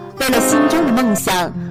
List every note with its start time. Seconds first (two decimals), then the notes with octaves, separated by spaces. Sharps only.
0.32 C#3 G#3 C4 D#4 F#4
0.52 A3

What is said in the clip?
为了心中的梦想，